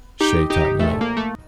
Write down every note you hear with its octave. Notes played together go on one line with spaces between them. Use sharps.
D#4 G4
D#4 G4
A#1 A#2 A3
A#3
A3